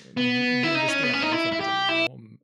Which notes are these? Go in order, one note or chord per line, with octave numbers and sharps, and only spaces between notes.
B3
E4
D#4
C#4
B3
C#4
D#4
E4
E4
G4
E4